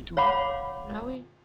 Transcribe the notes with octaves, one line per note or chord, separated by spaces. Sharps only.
C#5 F5 F#5 B5 D6